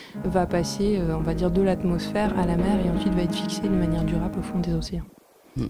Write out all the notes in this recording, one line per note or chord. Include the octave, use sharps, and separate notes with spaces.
D#2 C#3 G#3
D#2 C#3 G#3
G#2 D#3 F#3 A#3
G#2 D#3 F#3 A#3
G#1 G#2 D#3
G#1 G#2 D#3
G#1 G#2 F#3 A#3 C#4
G#1 G#2 F#3 A#3 C#4
F#2 E3 G#3 D#4
F#2 E3 G#3 D#4
G#2 D#3 G#3 D#4
G#2 D#3 G#3 D#4
C#2 B2 A#3
B2 A#3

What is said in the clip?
va passer, euh, on va dire, de l'atmosphère à la mer et ensuite va être fixé de manière durable au fond des océans.